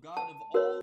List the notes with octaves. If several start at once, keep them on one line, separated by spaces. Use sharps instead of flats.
A5
F#4 A#4 C#5